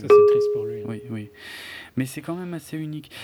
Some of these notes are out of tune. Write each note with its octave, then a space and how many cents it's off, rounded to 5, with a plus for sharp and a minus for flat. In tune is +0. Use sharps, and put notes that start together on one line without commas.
G#4 +0